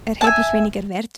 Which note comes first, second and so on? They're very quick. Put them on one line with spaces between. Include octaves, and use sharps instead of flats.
A5 E5 G#5